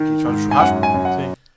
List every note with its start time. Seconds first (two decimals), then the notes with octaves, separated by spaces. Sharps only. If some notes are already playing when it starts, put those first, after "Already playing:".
Already playing: D#3
0.27 G#2
0.51 G#5
0.60 F#2 F#5
0.83 G#5
0.94 F#2
1.05 F#5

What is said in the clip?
que a gente faz o churrasco. sim.